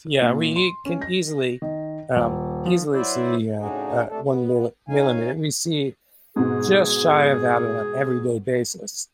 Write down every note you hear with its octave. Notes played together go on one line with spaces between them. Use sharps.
A#2
C6
C#4
A#6
D#3
D#1
F3
F#3 E4 B4 C5 D5 E5
A2 C#3 D4 D#4 F#4 G#4
C3 A3 D4 A4
B3
C#4 D#4 F5 G#5
G#2 B2 G#4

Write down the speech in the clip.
Yeah, we can easily um, easily see uh, uh, one millimeter. We see just shy of that on an everyday basis.